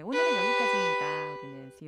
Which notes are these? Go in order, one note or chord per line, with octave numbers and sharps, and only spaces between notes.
G4 B4